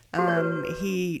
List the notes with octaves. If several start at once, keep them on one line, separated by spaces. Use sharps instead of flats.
F#4
C#5
B4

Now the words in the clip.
um, he